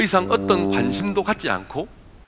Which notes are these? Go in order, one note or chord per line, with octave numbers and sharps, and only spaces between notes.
G2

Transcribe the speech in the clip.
이상 어떤 관심도 갖지 않고